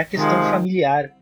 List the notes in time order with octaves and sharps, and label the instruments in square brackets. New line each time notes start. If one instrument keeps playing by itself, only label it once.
[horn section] C3 F3 G#3 [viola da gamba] D#3